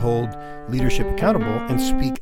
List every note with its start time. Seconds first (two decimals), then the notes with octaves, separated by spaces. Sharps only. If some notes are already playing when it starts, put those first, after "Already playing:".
Already playing: D3
0.79 G3
0.99 G3
1.20 A3
1.41 A#3
1.70 C4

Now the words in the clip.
hold leadership accountable and speak